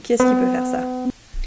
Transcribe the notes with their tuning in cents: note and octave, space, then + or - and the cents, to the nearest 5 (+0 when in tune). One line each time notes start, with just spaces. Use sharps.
B3 +40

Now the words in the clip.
Qui est-ce qui peut faire ça?